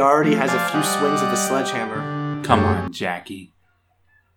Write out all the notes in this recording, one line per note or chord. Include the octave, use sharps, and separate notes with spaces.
F3 A3
C5 D5 F5 G#5 A5
G3 D5 D#5 F#5
G4
D3
F#2 A3 G4 G#4 C#5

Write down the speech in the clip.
already has a few swings of the sledgehammer. Come on, Jackie.